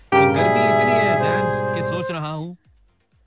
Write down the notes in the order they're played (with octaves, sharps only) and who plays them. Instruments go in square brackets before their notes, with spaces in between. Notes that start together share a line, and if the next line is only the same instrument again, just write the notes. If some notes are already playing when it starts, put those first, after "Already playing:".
[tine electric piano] G2 C#3 A#4 [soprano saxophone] G4
[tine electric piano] G#2 B2 G3 [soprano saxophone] G#4 [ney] E5
[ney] C5